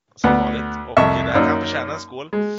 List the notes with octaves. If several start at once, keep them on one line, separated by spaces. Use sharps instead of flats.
D2 B3 F#5
C2 F2 D#5 E5 C#6
F#2 A#3 C#4 D#4 D5 E6
G#3